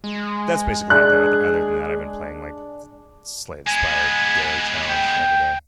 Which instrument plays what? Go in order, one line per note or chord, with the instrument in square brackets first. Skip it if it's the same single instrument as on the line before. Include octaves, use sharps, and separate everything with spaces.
[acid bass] G#3
[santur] D4 [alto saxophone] G#4 [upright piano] F#6
[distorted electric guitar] G#3 B3 [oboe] G#5
[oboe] G5